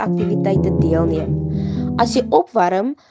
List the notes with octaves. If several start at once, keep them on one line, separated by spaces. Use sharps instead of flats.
F3
C#3
E2
E2
G3
D#3
G2
B3
A3